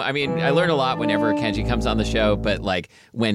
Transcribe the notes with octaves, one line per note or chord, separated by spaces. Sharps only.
E3
D4
A1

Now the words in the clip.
I mean, I learn a lot whenever Kenji comes on the show, but like when